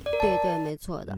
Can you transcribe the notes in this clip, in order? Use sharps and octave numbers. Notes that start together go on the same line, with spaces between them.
D5
A#4
A5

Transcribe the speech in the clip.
哈对对，没错的。